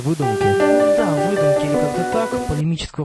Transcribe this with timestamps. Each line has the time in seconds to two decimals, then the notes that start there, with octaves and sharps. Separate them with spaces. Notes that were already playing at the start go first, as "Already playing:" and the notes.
0.22 G4
0.41 G4
0.60 D4
0.80 D5
0.98 D4
1.17 G4
1.36 D5
1.56 D4
1.74 B3
1.94 F#4
2.12 B4
2.32 B3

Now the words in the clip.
выдумки. Ну да, выдумки или как-то так, полемического